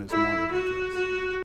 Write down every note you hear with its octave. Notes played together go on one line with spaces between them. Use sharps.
E4
F#4
F#4